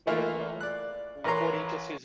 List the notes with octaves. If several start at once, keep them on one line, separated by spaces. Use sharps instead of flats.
E3 A3 A#3 F4
D5 F#6
A1 A#4 B4 C#5 A#5 C6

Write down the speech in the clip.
pleno, não. O Corinthians fez